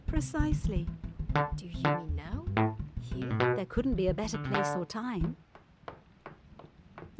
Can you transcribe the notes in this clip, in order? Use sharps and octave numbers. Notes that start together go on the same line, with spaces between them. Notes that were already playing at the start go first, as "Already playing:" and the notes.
B2
C3
C3
D3
E3
D3
E3
E3
D3
C3
D3
D3
C3
D3
E2
E2
F#2
G2
A2
D3
B2
C3
B2
A2
B2
C3
E3
D3
E3
D3
C3
D3
E3